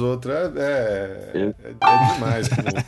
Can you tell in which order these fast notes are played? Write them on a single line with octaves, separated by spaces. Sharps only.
G5 D6 A5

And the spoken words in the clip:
outros. É, é, é, é demais. Como